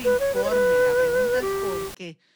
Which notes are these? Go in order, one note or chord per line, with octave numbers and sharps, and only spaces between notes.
B4
C#5
B4
C#5
B4
G4